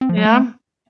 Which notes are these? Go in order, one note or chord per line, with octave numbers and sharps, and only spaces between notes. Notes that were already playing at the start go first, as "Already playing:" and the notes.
C4
F3
F#3
A3